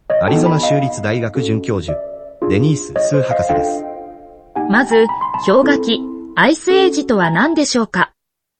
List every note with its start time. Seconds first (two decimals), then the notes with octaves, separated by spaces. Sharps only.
0.10 C#5 D#5
0.28 B3 D#4 F#4 A4 G5 A5
0.46 A5 B5
0.63 D#5 F5
1.35 C#4 F#4 A4
1.88 D5 E5
2.42 D4 F4 G#4
2.96 C#5 D#5
3.14 C5
3.31 D#5 F5
3.49 D4 F4 A4 F5 G5
4.55 A#3 D#4 G4 F#5 G#5
4.74 G5 A5
4.91 G#5 A#5
5.09 B5
5.21 C6
5.34 A5 B5
5.62 C4 E4 A4
6.70 C#4 F#4 A4
7.23 G#5 A#5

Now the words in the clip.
アリゾナ州立大学准教授、デニース・スー博士です。まず、氷河期、アイスエイジとは何でしょうか？